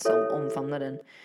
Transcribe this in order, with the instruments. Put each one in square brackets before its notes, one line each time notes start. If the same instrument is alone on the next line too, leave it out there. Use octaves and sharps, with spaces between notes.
[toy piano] E4 G4 A4 C#5 E5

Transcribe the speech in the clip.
som omfamnar den,